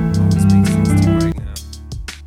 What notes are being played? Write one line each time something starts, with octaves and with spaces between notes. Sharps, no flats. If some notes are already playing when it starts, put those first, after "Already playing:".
Already playing: E3 A3
G2
G2 G3
E3 A3
G2 D4
E4